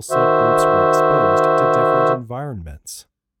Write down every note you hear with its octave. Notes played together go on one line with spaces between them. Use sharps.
D#3 F#4 C5 E5